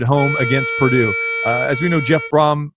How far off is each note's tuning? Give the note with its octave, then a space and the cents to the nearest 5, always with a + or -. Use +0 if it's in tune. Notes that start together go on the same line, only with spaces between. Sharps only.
A#4 -25
A#4 -40